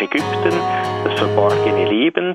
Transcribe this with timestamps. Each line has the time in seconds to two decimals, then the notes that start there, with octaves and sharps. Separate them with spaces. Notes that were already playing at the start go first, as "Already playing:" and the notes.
Already playing: C#4
0.17 G#2 F#3 B3 F#4
0.51 G#2 F#3 B3 F#4
0.84 G#2 F3 G#3
1.16 G#2 F3 G#3
1.49 D#3 G#3 D#4 F#4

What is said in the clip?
Ägypten, das verborgene Leben,